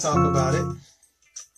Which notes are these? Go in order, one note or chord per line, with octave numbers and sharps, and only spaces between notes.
F2 C#3 F3 F4 C#6 E6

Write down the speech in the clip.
talk about it